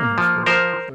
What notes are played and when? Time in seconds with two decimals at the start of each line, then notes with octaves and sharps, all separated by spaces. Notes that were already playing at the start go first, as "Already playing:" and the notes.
Already playing: A#3
0.18 F3
0.46 F3 A#4 C5